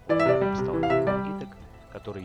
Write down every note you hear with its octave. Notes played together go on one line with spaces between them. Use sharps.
E3 D5
E5
C3 D5
G3
C3
E3
F5
C3 E5
G3 D5